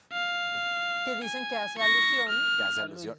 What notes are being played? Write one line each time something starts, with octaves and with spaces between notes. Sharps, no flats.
F5
G#5
C#6 A#6
F6